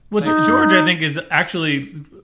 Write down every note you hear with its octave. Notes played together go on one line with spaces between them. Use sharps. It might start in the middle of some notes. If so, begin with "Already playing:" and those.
D#4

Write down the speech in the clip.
Well, Thanks, George, I think, is actually